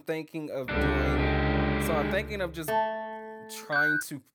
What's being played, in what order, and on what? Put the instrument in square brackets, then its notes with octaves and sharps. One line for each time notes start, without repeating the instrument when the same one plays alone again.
[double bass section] C#2 D3 [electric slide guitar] G3 D4
[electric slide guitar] G#3 G4
[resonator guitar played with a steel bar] A3
[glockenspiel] F#6 G6